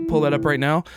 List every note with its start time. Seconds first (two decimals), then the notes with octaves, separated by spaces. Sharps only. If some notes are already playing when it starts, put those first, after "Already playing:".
Already playing: E4
0.10 F3 A3
0.31 C3